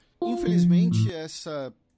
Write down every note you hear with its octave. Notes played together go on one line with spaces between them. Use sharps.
F4
F3
A2